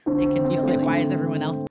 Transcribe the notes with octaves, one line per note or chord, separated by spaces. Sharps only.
D3 C5
C4
C4
A3
D3